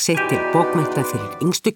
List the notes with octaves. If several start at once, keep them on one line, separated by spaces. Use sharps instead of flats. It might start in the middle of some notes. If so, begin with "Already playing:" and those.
E2 D#4 F#4 G4 B4 C5 D5 G#5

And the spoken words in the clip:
sitt til bókmenta fyrir yngstu